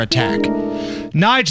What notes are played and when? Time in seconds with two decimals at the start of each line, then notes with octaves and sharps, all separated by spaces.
0.11 E4
0.20 A#4
0.29 G#3
0.38 D4
0.46 A3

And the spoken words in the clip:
attack. Nige,